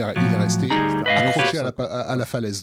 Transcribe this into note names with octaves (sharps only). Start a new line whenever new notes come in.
A2 F3 F#3
D2 G3 D#4 G#4 A#5
B4 D#5 F5
F#4 G4 B4 C#5 F5